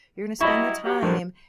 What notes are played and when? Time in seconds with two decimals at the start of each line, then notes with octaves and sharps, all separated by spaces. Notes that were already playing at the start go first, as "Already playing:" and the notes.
0.41 F#3 G3 E4 D#5 B5 C#6
0.85 F#3 G4
1.03 A#1 F#2 A2 C4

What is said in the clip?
You're going to spend the time